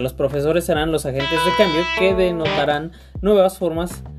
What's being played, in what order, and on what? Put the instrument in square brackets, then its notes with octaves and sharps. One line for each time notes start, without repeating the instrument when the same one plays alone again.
[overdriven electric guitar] E4
[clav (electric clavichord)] B4
A3
[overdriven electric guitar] D3 D#3 [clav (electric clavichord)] G3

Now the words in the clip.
Los profesores serán los agentes de cambio que denotarán nuevas formas